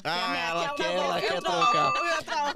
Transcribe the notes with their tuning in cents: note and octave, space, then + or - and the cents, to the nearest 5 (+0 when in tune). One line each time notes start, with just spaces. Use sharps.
D6 -45
D6 +20